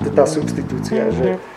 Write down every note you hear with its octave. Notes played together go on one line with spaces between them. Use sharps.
G#1
G2
D#3
A#1
F1
G#1
A3
E2
F#3